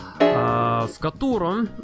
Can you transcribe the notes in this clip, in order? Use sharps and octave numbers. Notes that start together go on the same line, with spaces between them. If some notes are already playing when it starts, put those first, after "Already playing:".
F3 D4 F#4 G#4 E5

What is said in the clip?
а, в котором